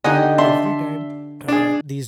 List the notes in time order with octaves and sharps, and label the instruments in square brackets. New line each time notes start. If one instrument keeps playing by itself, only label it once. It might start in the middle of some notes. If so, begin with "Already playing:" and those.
[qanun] D3 D#4 G4 [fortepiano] D#5 F#5 G#5
[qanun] D4 [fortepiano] E5 C6
[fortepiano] D4 G#4